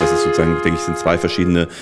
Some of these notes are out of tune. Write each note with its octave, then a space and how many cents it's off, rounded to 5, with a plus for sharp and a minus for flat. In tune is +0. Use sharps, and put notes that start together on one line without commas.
F4 +0 G#4 +0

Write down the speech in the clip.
das ist sozusagen, denke ich, sind zwei verschiedene